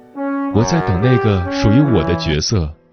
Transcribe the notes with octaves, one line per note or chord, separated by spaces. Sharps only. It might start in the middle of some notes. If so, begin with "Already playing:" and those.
C#4
F#2
G4
C#4
E3